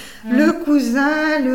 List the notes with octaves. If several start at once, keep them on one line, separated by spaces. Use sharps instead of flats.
A3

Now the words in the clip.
le cousin,